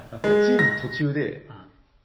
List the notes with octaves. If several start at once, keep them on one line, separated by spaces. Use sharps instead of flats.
G#3
A#6